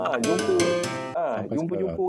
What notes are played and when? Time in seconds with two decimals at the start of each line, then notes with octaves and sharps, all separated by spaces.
0.24 A3
0.39 G2
0.59 F3
0.83 C3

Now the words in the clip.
Ah, jumpa ah, Sampai jumpa-jumpa sekarang.